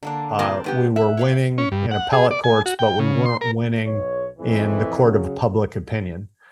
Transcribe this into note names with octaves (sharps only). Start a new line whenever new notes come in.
D3 A#3 D4
A#2 A#3 C4 D5 A5
G#2 B3 G4
E5 F#5
C#5 F5 B5
C#4
G2
F#5
G#4
D5
G#5
F#4
G5
C#3
C6
A#4
B1 C#5
F2 A2 E3
C#3 F#3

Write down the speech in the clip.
uh, we were winning in appellate courts, but we weren't winning in the court of public opinion,